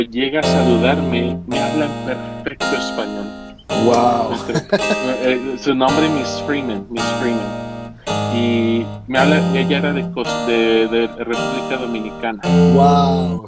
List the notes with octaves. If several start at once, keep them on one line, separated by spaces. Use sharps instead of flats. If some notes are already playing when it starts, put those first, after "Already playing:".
F2 C3 G3 C4 D#4
A#2 G#3 D#4
G#3 C4 F4 A#4
G2 D#3 G#3 C4
G#3 D#4 G4 C5
G2 D#3 A#3 D4 G4
A#2 G#3 D#4 A#4 D5
G#2 D#3 G#3 D4
G2 F3 G#3 D#4
D#3 A#3 D4
D#3 G3 A#3
F2 D3 F3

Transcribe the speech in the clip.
llega a saludarme, me habla en perfecto español. Wow. Su nombre Miss Freeman, Miss Freeman. Y me habla, ella era de, de, de República Dominicana. Wow,